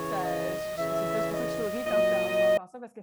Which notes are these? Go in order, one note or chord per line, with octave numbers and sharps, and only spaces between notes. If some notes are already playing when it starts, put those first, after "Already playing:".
Already playing: C#3 E3 C#5
D#5
C#3 E3 E5
D#5
A#2 F#3 D#5